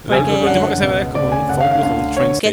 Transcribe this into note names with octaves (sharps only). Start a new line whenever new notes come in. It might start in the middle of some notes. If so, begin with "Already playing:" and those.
F2 C#3 G#5
F#2 D3 F#5
C#2 B2
D2 C#3 D5
G#5
F#2 C#3 F#5
F5
F5
D2 D3 F5
C#5
D3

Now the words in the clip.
Lo- Lo, último que se ve es como en un phone booth o un train que station.